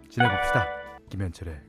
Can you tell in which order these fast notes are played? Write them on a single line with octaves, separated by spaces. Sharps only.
F#5 B4 D5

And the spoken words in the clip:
지내봅시다. 김현철의